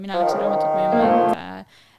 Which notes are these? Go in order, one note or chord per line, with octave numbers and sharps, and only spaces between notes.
F3
D#3
C#3
D#3
A#3
F3 A3